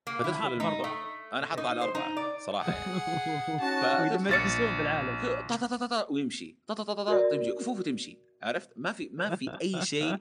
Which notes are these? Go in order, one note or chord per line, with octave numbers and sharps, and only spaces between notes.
A#3
E4
D#4
A3
D#4
C5
D#4
D5
G#4 F#5
C#4 D#4 F#4 A5
A#1 A6 C#7
F#4 A#4 D5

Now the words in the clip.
فتدخل المض... أربعة. أنا حاطه على اربعه صراحة يعني ويتمدسون فتدخل بالعالم طا طا طا طا ويمشي طا طا طا طا طا تمشي كفوف وتمشي عرفت ما في ما في اي شيء